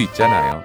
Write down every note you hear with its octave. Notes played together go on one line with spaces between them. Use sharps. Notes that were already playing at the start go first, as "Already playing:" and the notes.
A#4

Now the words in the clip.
있잖아요.